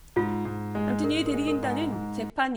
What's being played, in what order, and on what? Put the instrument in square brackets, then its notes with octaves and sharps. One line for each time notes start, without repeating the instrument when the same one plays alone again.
[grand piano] G#2 [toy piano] F4
[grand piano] G#2
G#3
[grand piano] G#3 [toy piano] A#4
[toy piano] A#4
[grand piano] G#3
[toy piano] A#4
[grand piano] G#2
[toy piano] G#5
[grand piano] G#2